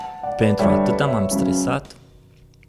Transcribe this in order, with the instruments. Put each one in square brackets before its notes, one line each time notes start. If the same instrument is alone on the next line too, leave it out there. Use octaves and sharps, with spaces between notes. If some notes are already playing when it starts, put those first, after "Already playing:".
Already playing: [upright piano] F#5 A5
D5 F#5
B4 D5
[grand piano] D3 G3 D4 G4 [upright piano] C#5 E5
[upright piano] B4 D5
C#5 E5
[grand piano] C#3 F#3 C#4